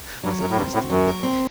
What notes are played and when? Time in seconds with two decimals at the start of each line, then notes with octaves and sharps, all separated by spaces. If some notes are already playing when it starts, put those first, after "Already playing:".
0.23 G2 F#3
0.41 F#2 A#4
0.49 A2
0.57 G2 C4
0.73 A2 F#4
0.90 F#2 F#3
1.07 A#4
1.23 C4